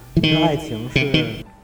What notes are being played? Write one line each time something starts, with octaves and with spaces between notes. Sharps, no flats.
E3
D#3
C3
D#3